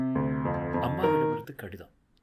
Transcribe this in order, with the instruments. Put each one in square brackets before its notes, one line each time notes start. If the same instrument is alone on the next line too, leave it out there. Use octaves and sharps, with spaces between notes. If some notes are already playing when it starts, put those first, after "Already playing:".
Already playing: [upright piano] C3
D2
F2
F2
D#3 A#4